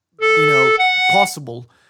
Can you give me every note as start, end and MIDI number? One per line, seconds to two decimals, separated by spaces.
0.21 0.75 69
0.78 1.23 78